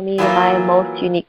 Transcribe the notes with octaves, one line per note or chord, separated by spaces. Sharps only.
E3 F#3 G#3 A#3 F4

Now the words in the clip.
me, my most unique